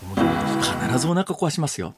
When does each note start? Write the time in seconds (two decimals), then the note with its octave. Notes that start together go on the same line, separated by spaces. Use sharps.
0.17 C#2 B2 E3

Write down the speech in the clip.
面白いですか？必ずお腹壊しますよ。